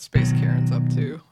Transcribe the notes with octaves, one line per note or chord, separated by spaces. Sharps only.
B2 D#3 F#3